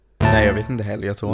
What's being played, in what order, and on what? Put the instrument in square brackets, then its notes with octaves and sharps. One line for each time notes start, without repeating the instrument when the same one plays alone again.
[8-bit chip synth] D2 A2 A5